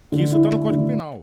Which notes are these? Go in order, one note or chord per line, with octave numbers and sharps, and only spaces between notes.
D3
E4
A3
D3